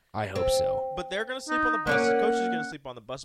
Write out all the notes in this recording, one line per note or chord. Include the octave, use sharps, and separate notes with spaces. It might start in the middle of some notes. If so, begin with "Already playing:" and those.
C4
D#4
A#3 C#4 D5 F#5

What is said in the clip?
I hope so. But they're gonna sleep on the bus. The coaches are gonna sleep on the bus.